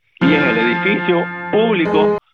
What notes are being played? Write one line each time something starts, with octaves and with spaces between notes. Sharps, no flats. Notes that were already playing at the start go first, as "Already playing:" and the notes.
F3
G#3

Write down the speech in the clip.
y es el edificio público